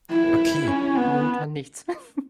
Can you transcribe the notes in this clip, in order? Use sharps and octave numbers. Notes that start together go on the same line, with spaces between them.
E4
C#4
B3